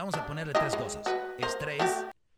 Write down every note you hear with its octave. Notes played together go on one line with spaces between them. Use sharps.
D4
E4 G4 D#5
G#3
F#4 B4
A#4 C5
A3 F#4 G4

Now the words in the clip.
Vamos a ponerle tres cosas. Estrés,